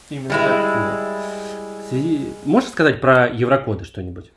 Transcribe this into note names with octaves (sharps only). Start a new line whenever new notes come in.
G3 G#3 E4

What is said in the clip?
именно так. Вот. Связи... Можешь сказать про еврокоды что-нибудь?